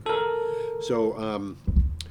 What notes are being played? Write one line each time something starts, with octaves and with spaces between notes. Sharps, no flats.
A4 A#4